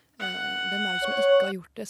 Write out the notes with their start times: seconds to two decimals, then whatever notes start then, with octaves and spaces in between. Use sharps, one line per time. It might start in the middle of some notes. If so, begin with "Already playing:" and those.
0.20 F#5
1.03 C#5